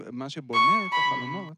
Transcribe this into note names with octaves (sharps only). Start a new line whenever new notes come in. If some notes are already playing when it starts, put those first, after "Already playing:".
C#6
B5